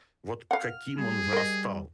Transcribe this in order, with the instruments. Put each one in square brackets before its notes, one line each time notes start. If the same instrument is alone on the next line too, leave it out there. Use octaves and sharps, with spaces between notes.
[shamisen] F5 F#5 [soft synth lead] F6
[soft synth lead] G3 [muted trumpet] G#4
[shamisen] A#4 D#5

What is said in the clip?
Вот каким он вырастал.